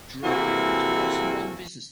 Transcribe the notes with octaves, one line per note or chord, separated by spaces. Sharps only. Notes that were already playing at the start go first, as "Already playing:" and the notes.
C3 E3 A#3 F#4 G#4 A4